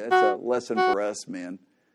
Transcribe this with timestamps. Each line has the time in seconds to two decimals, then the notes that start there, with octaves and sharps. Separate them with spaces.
0.11 F#4
0.77 F#4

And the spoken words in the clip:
That's a lesson for us, men.